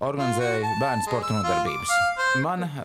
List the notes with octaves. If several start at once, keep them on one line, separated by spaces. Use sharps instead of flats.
F4
F#4
A5
G#3
E6
F4
D6
F5
C5